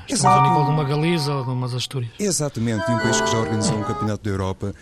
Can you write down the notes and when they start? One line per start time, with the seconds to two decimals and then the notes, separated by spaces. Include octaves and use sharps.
0.24 F#5 A#5 D6
2.77 E4 G6
2.98 D2 C3 A3 B5 F#6
3.34 D#3
3.59 C#3 G3
3.80 G#4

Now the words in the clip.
Estamos Exato. ao nível de uma Galiza ou de umas Astúrias. Exatamente, e um país que já organizou um campeonato da Europa.